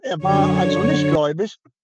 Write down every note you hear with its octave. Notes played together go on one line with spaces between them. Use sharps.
F#2 D3 C#5
F#2 D3
F#2 D3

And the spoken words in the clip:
Er war also nicht gläubig.